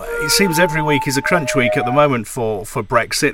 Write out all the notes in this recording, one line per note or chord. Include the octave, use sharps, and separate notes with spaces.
A#4
A5
D#5
F#5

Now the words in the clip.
it seems every week is a crunch week at the moment for, for Brexit.